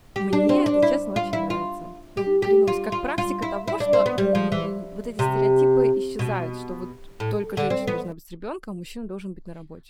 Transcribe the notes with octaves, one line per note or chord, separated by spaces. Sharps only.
G4
D4
C4
D4
E4
F4
E4
F4
G4
G4
F4
F4
F4
E4
E4
D4
C4
B3
G3
F3
E3
C3
B2
A2
D3
C4
B3